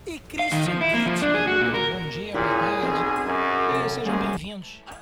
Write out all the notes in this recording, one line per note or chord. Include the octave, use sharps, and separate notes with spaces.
F5
D#3
F3
E4
A#3
F3
D4
G#4
F#4
A#2
A#4
A#2 E4 G4 G#4 C#5
B1 C4
F#2
C3 A4
F#2 G3 A#3 G#4 C5